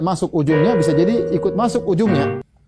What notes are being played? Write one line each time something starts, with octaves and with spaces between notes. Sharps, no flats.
E2 A#4 B4 C#5
G#2 C3 A#3 F#4 G4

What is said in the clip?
masuk ujungnya, bisa jadi ikut masuk ujungnya.